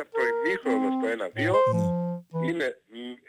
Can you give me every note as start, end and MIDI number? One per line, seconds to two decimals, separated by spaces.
0.15 0.55 70
0.66 1.08 60
1.36 1.49 45
1.54 1.68 72
1.73 2.16 53
2.34 2.48 52